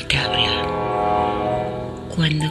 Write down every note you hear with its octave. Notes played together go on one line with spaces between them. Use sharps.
G#2 B2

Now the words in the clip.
tabla. Cuando